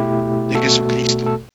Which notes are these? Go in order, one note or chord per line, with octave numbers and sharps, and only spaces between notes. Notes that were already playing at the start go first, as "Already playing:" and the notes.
Already playing: B2 A3 E4 G4
B2 A3 F#4 A4
A4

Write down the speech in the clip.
de Jesucristo,